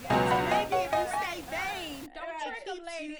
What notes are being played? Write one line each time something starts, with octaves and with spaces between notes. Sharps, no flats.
C#2 B2 F#3 B3 D#5 G#5
F#5 B5
D#5 G#5
C#5 F#5
D#5 G#5
G#5